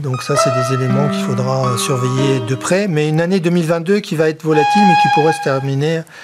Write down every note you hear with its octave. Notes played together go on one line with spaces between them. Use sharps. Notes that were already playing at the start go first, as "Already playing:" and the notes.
D#6
D#5 E5 E6
G3
G3 C#6 D#6
G3 D#4
G#5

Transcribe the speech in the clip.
Donc ça, c'est des éléments qu'il faudra surveiller de près. Mais une année 2022 qui va être volatile, mais qui pourrait se terminer